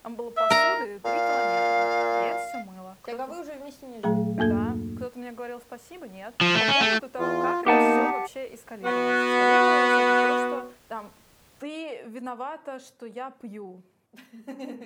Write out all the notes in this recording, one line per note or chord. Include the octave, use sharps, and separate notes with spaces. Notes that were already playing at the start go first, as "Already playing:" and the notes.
E5
A#4 A#5
A#2 F5
A#2 F#3 A3 G#4
E2 G2 A#3 A4 G#6
F3
A3
C#4
A3
E2 F4
A#3 B3 D#4 G4 F#5 A5
B3 F#4